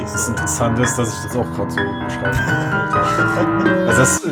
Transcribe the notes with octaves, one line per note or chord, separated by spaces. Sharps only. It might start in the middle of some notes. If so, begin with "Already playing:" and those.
Already playing: F1 G#3
F1 F6
D#2 F#6
C#3
F#1 G#6
F#1
E2
B2
G3 G#6
C2
C3 F#6
G6
D#3 F#6
G3 F6
A#1 D#6
E6
A2 F6
E3
F#3 G6
F1 F#6
F6